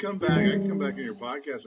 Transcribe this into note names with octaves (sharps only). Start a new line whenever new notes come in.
F4
E3
G#3
G3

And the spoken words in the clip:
come back. I could come back in your podcast